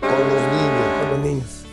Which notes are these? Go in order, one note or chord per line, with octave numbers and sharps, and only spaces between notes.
D3 G#3 A3 C#4 G4 G#4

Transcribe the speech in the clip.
Con los niños. Con los niños.